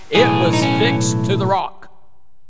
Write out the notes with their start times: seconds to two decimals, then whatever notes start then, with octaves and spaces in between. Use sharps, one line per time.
0.15 B1 A2 E3 G#4
0.53 D#4
0.62 C#4